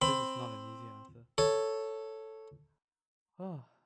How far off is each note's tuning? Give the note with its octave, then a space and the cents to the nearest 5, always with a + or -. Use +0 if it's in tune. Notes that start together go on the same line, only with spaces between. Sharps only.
C4 +10 B5 +25
A4 +0 C#5 +0